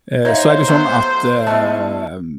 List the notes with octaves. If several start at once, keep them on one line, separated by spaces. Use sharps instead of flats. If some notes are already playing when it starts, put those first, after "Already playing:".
D#4 C5 C#5 E5 F5
F#3 A3 B3
A3 B3 E4 D#5 A5